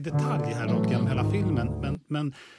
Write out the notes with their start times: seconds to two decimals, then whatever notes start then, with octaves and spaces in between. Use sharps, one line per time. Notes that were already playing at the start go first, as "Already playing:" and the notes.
0.10 B2 D3
0.61 A2 E3 F#3 A3
1.09 C#2 G#2 D#3
1.48 D2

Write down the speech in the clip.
detalj här rakt genom hela filmen. Men, men